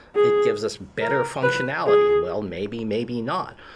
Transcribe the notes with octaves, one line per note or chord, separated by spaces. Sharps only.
G#4
A#4
B4
G#4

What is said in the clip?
it gives us better functionality. Well, maybe, maybe not.